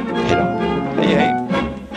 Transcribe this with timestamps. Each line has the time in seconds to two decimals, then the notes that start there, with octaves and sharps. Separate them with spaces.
0.09 F3 A#3
0.30 A#2 F5
0.53 F3 A3
0.75 C#3
0.97 E3 A3 D4
1.20 B2 F#5